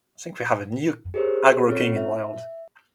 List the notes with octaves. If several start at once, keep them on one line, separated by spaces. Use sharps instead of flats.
G4 G#4 A#4 C5 C#5
C4 C#4 F4 A4 C#5
E5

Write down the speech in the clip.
I think we have a new aggro king in Wild.